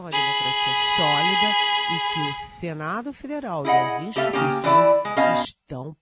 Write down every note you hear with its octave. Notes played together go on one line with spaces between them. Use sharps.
G#4 B5
E4 G#4 D#5 F#5
A3 G4 A4 E5 F5
C#3 A#3 C#4 G4
E3 E4 D5 E5
G#3
B2 C#4 D#5 F5 A5